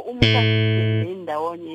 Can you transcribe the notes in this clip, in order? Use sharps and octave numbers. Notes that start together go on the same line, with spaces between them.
A2